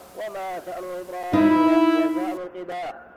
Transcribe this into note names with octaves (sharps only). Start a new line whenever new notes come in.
D#4 E4